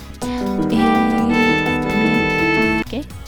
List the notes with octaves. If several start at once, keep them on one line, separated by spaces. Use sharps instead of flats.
B3
G3
D#3
D#3 G4
B3
G3
D#3 A4
D#3
B3
G3 A4
D#3
D#3
E4
A3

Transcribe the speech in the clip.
eh, también, ¿qué?